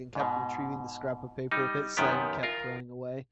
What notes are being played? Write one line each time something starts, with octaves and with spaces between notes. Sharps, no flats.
G#2 B2
G3 D#4
F#2 D#3 F3 B3 G4
F4 A#4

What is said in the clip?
and kept retrieving the scrap of paper that Sam kept throwing away.